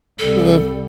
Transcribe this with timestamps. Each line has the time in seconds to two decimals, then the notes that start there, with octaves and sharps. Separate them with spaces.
0.19 C2 G3 A4